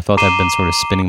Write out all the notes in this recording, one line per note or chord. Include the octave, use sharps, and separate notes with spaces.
A#5 D6 C7 D#7 E7 G7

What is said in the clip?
felt I've been sort of spinning